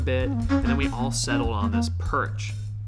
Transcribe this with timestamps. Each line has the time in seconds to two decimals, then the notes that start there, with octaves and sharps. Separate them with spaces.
0.23 C#4
0.34 A#3
0.49 C#4
0.65 A#3
0.81 C#4
0.97 A#3
1.29 C#4
1.61 A#3
1.72 A#3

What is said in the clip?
bit, and then we all settled on this perch